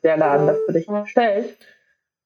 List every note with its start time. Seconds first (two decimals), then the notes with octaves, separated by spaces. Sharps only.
0.23 G#4
0.31 G3 A4
0.89 G#3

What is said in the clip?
der Laden das für dich bestellt